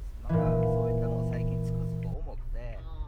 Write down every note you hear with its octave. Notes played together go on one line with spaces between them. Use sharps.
A#2 E3